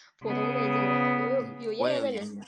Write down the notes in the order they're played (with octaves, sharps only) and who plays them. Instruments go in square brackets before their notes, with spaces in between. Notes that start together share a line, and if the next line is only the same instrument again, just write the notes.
[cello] C#3 B3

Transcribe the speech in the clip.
普通胃镜的，因为有咽炎的人